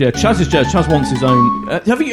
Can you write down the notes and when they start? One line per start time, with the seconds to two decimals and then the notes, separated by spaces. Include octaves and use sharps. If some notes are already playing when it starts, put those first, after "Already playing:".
0.14 D2 C#3 F#3 A3 C#4 F#5
0.52 D2 C#3 F#3 A3 C#4 A5
0.65 A5
0.77 F#5
0.90 B2 G#3 C#4 G#5
1.03 A5
1.15 B5
1.28 B2 G#3 C#4 C#6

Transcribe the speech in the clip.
Yeah, Chaz is Chaz. Chaz wants his own. Uh, have you?